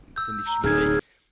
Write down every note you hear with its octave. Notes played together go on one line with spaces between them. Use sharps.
E6 G6
A#5
D1 D#4 G#4 F6 G#6